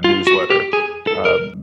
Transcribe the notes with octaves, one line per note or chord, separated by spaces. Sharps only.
F4
F#4
G4
G#4
A4
A#4